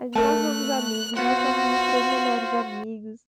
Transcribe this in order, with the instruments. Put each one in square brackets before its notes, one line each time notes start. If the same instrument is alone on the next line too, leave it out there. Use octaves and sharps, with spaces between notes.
[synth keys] A3 [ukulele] A#4 A5 [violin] F#6
[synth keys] B3 F#5 [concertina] F4 C5 [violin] F#4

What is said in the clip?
Nós somos amigos, nós somos os três melhores amigos.